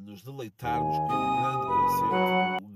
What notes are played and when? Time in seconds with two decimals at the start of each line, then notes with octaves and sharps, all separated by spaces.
0.64 D#2 G#5
1.09 C3 D#6
1.68 F#1 B4 B5
2.11 F#3 F#5